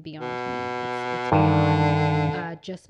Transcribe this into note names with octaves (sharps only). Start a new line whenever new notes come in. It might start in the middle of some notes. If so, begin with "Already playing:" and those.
B2
G2 D3 D#3